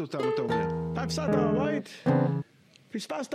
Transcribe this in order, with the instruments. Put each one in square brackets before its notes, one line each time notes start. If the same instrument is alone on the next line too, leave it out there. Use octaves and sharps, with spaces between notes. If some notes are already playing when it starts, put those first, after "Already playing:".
[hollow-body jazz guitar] G#4 A4
E2 A#4 A5
[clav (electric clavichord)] D3 G#3
[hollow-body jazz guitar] C#3 E3 [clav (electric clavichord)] B3 C4 D4